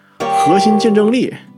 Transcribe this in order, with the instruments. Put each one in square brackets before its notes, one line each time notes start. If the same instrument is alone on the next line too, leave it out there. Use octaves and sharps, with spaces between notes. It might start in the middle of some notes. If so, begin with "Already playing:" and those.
[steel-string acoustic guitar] D#3 G3 A#3 F4 G4 C#5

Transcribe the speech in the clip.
核心竞争力，